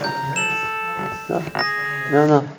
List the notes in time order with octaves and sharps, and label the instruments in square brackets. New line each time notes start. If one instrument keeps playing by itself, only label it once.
[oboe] A#5 [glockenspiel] G6
[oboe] A4 [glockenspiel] E7 F#7
[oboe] G#4 [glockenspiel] A#6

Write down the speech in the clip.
No, no, no.